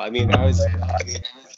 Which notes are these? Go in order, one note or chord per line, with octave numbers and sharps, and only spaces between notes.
G#2
G2
F2